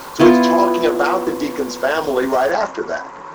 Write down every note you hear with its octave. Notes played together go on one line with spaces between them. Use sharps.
B3 E4 F4